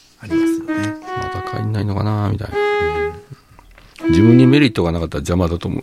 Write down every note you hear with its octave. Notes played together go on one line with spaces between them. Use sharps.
E4
D#4
F#4
G#4
E4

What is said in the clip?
ありますよね。また帰んないのかなみたいな、自分にメリットがなかったら邪魔だと思う。